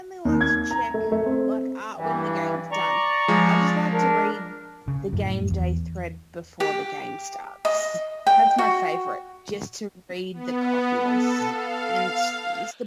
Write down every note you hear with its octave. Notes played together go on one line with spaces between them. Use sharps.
D#2
G#6
A#5
A3
A3
C4
G2 E3
D5 A#5 C#6
F3 G#3
D4 A#4
C#3
F#2 A2
E2
G4
D#5
G5
F#4
B3
A4
F5